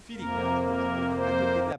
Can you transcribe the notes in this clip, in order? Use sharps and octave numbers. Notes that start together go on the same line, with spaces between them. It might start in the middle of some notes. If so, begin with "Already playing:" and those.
F2 C3 A#3 A#4
A#4
C5